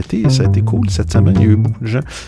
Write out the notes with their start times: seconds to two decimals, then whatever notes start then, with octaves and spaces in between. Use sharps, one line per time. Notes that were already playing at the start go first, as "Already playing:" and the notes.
0.24 D3
0.28 C3
0.45 G2
0.62 A2
0.77 G2
0.93 E2
1.14 G2
1.36 G2
1.58 A2